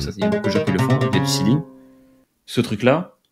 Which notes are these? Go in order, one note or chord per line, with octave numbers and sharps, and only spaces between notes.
G#3
G#3
G3
D#3
C#3
C3
C3
C3
C#3